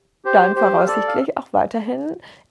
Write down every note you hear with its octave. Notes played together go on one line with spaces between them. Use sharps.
G4 C5
G4 C5
F5
A4 D5
F5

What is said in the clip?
dann voraussichtlich auch weiterhin